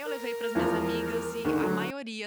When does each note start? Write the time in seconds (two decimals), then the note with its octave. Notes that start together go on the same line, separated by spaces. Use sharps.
0.06 A#4
0.55 E2 F3
1.45 D2 D3 D#3
1.61 D3 F#3